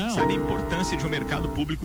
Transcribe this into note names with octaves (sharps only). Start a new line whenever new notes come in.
C2 D3 A#4 A#5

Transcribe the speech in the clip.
a gente sabe a importância de um mercado público